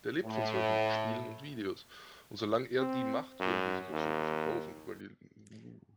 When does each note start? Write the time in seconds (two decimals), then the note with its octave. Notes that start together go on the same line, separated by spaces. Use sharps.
0.25 A2
2.78 C4
3.40 F#2
3.92 D#2